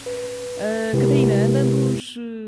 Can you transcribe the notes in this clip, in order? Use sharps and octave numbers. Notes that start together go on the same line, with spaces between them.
B4
C3 G#3 E4 G4 A#4 B4